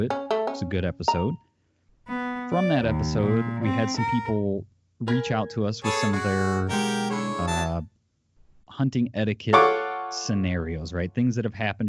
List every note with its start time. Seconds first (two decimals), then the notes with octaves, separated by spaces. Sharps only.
0.10 C#4
0.31 A3
0.47 C#4
1.08 A#5
2.07 B3
2.53 D5
2.83 D#2
3.19 A#2
3.64 C4
3.97 A#4
5.08 A#4 G#5 B5
5.84 B3 G#4 A4 C#5 A5
6.13 F#4 G#4 D5
6.69 B1 G#3 G4 A#4 F#5 G5
7.10 D3 E4 G#4 C#5
7.47 F#3 A5
9.53 F4 A4 C#5 F#5 C#6 D6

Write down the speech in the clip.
it it was a good episode. From that episode, we had some people reach out to us with some of their uh, hunting etiquette scenarios, right? Things that have happened